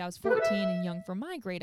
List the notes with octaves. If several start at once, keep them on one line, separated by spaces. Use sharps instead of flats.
G4
B4
A4
E5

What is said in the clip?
I was 14 and young for my grade.